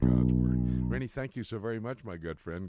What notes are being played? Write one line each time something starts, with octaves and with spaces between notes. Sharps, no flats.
B1